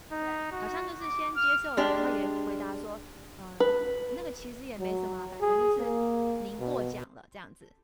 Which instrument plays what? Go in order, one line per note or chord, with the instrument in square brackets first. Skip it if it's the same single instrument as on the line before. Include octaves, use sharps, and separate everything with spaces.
[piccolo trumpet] D#4
F#4
D6
F6
[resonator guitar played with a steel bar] G#3 D4 G4
[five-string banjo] B4
[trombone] F#3
G#4
A#3
B2